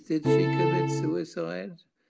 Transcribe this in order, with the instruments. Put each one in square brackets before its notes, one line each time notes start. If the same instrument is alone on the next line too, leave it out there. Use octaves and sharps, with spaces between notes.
[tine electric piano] C#3 C4 E4 [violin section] A4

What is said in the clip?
did she commit suicide?